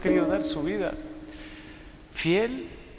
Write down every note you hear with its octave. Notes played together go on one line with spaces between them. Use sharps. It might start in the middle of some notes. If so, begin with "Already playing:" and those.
D4 D#4 G#4 C#5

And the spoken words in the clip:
querido dar su vida. Fiel